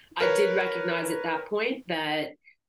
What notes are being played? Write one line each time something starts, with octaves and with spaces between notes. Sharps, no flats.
A#4 B4 C#5